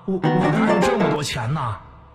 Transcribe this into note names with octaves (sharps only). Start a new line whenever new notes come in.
D#3 B3 F#4
A#2 D#3 F#3 C4 D4 F#4
G3 A3 C4
B2 F#3 F4 G4 D5 A5
G4 G#4 C5
E2 B2 F#3 A#3 E4 A4